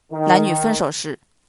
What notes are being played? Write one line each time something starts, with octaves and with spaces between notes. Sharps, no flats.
D#3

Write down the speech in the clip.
男女分手时，